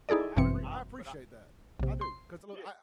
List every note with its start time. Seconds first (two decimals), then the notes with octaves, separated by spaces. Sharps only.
0.09 D#4 E4 G#4 A4 D5
0.37 G1 F#2 B2 E3 C4 C#7
1.80 A#1 C3
2.01 C6